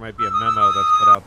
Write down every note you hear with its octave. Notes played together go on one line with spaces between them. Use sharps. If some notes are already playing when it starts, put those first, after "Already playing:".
E6
D#6
E6
D#6